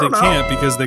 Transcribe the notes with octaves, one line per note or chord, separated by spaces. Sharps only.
D#1 F#2 C#5 E5 B5 E6 C7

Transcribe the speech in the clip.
don't know. can't because they